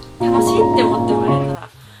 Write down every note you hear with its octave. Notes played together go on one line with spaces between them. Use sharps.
A#2 A#5
G#3 A#5
C#6
C#4 A#5
A#2 A#5
A#2
G#3
C#3 C#6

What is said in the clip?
楽しいって思ってもらえたら